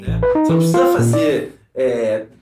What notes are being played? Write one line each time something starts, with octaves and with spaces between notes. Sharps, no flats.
A1
B4
D#4
E3
F4
A#2
D5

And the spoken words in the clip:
Né? Você não precisa fazer, é,